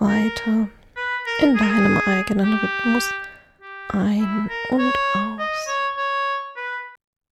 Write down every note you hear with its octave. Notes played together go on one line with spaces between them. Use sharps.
A#4
B4
A#4
G#4
A#4
G#4
G4
G4
E4
A#4
C#5
D#5
C#5
C#5
B4